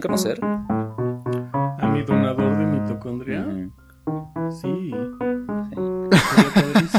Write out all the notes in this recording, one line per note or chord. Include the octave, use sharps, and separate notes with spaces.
G#3
F#3
G#3
A2
B2
B2
C#3
A2
G#2
G#2
D#3
E3
F#3
B3
B3
G#3
F#3